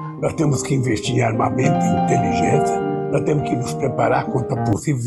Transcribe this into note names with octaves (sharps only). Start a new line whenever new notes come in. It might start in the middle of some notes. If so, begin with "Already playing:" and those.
Already playing: D#3 C6
C3
G3
G#3
A#2
C4
F3 F5
G5
F5
C3 G5
F5
A#3 G5
F5
G5
G3 F5
G5
D3 F5
D4
A#3 F5
F5
D#3
D#5
D4
G5
G#3
A#2